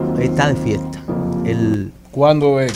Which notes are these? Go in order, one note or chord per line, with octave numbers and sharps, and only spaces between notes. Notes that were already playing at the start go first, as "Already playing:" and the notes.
Already playing: D#2 D#3 F#3 C4 F4
F#1 F2 C3 F3 A#3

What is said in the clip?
está de fiesta. El, ¿Cuándo es?